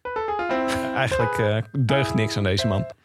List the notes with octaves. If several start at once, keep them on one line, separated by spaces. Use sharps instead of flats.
B4
A4
G#4
F4
C4 E4
C5
G#4 B4
E4 G#4
C5 E5